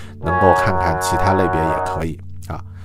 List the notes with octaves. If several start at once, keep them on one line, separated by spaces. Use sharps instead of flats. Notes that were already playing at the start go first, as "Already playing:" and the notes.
F#2 F#3 C#4
D#4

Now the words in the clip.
能够看看其他类别也可以啊。